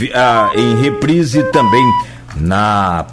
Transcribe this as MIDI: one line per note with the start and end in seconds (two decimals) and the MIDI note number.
0.16 0.31 81
0.35 0.53 84
0.53 1.06 68
1.33 1.51 72
1.53 1.99 83